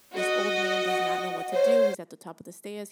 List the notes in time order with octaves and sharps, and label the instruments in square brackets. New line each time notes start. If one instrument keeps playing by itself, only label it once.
[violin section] F#4 D#5
[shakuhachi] F#5
[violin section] C5 [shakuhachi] C#5